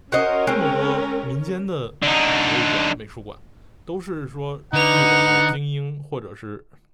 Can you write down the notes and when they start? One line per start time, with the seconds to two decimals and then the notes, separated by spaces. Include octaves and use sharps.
0.12 C#4 F#4 A#4 C5 D#5
0.47 G#3 C4
2.03 D3 D#4
4.73 D3 D#4 B4 F#5 F7